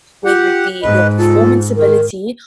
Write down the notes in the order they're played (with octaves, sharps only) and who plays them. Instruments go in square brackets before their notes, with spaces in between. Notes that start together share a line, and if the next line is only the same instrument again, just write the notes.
[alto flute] F4 [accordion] G4 F#5
[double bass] G#2 [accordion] B4 [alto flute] D#5
[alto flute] F4 [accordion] A4
[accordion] D#3 [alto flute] A#4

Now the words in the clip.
whether it be your performance ability